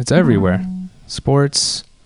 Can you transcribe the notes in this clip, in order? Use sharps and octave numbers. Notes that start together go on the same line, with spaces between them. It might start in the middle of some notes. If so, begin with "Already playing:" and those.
A3
A#3
E3
A3
F#3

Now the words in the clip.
It's everywhere. Sports,